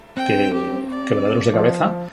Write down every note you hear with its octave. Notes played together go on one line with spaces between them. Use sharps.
C4 G5
G4
D5
F3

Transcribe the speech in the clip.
que, verdaderos de cabeza,